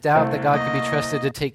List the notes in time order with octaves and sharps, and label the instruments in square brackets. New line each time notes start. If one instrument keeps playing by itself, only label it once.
[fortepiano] C2 A3 C4
[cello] A#3 D#5